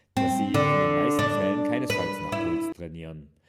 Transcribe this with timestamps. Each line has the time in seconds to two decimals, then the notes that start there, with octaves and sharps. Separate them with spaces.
0.17 C4
0.54 D3
1.19 D4
1.90 B4
2.32 E4